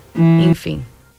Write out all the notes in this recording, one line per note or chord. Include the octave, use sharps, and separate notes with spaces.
E3